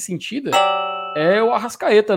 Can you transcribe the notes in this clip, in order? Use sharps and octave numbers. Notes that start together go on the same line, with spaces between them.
F#3 G4 D5 E6 E7 F#7